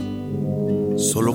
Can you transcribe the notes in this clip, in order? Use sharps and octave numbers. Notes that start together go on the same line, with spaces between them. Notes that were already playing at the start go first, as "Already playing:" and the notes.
G#2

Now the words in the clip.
solo